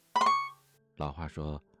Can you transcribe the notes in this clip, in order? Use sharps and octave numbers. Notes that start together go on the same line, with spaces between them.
B5
C6
C#6